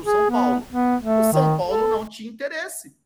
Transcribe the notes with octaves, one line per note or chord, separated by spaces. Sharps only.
G#4
B3
B3
A3
D#3
A4